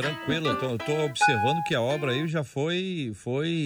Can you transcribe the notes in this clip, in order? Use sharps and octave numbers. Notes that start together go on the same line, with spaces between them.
D#4 E4
D4 G4
E4 E5 G5
G#5 F#6
F4 G5